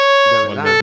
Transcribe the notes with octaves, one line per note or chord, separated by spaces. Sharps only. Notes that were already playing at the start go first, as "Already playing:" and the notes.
Already playing: C#5
A4